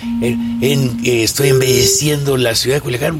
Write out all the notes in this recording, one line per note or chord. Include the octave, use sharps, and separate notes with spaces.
A#3
G4